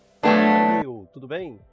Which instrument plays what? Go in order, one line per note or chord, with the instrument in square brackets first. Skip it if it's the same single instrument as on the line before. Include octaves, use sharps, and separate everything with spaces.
[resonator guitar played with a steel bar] B2 F#3 B3 D4 [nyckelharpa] A3